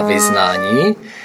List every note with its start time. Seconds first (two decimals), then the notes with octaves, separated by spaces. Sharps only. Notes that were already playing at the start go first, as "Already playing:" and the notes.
Already playing: G#3
0.16 D#5
0.54 D5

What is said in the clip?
vyznání,